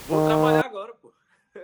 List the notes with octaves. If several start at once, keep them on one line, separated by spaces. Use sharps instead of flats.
D#3